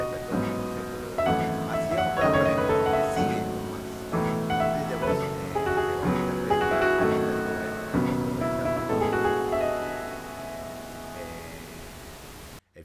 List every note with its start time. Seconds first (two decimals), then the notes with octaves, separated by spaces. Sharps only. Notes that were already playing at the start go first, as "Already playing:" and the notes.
Already playing: C#2 B2 F#4 D#5
0.31 A1 G#2 F#3 B3
1.18 E5
1.26 G#1 F#2 E3 A3 F#5
1.73 E5
1.91 E5
1.98 F#5
2.17 C#5
2.21 F#1 F#2 D#3 A3 D#5
2.33 C#5
2.45 D#5
2.58 B4
2.69 A4
2.86 F#5
2.93 E5
3.16 G#1 G#2 F#3 A3 F#5
4.12 B1 A2 E3 A3
4.50 F#5
4.60 E5
5.02 B4
5.07 F#1 F#2 C#3 A4
5.55 G#4
5.66 F#4
5.77 G#4
6.03 C#2 C#3 F#3 B3
6.50 G#4
6.61 F#4
6.71 E4
6.82 F#4
6.98 G#1 F#2 D#3 A3
7.94 E1 D#2 C#3 F#3 B3
8.41 E4
8.65 E4
8.77 E4
8.89 A1 A2 G#3 B3 A4
9.01 G#4
9.13 F#4
9.24 G#4
9.52 E5
9.61 D#5